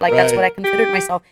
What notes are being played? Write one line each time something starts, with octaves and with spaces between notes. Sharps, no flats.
A#4
G4